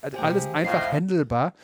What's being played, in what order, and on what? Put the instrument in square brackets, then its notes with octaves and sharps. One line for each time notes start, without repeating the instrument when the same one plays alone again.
[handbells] A3 C5 G#5 [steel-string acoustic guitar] G4 G#4
[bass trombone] A2 [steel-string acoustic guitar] F3 A3 F4 [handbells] D#5 [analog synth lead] C7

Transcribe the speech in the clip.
alles einfach handelbar.